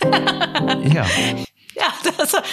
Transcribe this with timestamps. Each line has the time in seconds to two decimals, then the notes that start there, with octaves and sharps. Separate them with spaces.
0.03 D#3 G3 C4 C5
0.59 D#3 G3 C4
1.15 A#2 G3 C4